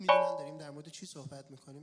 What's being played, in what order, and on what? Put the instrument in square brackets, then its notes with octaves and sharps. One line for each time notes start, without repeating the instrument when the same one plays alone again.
[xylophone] C#5 D5 G#5 A5 B5 C#6